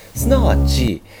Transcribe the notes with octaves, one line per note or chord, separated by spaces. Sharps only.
C#2